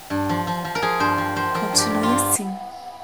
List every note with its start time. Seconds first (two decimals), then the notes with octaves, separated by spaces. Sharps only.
0.10 G2
0.29 F3
0.47 F3
0.65 F3
0.75 A#4
0.82 F3 G#4
1.00 G2 C5
1.18 F3
1.36 F3 C5
1.54 F3 A#4
1.73 G2
1.78 G4
1.90 G2
2.03 G2 F4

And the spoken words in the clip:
Continue assim,